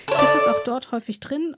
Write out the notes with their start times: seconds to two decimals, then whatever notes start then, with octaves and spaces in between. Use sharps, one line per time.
0.08 A4
0.12 C#5
0.15 E5
0.19 D5